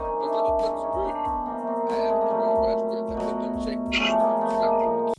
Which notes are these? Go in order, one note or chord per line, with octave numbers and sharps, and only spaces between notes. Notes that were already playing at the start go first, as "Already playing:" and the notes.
Already playing: C3 D#3 G3 C#4 D#4
D4 E4
C#3 E3 G3 C#4 D#4
C#4 D#4
D#4
C4 D4
B3 C#4
C3 E3 G3 A#3 C4
A#3 C4
G3 A3
G#3
A#3
A#2 F#3 G3 A3
B2 F#3
C#3 F3 G3 A3
G#3 A#3
A3 B3
G#3 A#3
A2 F3